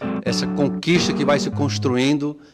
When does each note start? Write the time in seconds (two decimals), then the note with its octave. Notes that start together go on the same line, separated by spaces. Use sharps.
0.01 F#3 G#3 C4 A4 A#4 D5
0.27 F#3 D4 A4
0.95 F#3 G3 A#3 G4 G#4 A#4
1.52 G#2